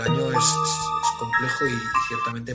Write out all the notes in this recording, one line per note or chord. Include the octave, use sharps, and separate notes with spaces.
D#3 A#4
A5 D6 D#6
A#5
E6 G#6 A#6
C6 D6 E7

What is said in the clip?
año es, complejo y, ciertamente